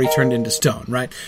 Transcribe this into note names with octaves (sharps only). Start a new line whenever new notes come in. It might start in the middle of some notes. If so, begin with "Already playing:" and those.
A#4 D#5 G5 A#5